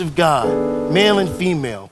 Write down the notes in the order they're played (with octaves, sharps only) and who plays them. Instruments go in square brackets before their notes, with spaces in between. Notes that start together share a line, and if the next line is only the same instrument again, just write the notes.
[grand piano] D#3 B3 D4 G#4 A4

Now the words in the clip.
of God, male and female,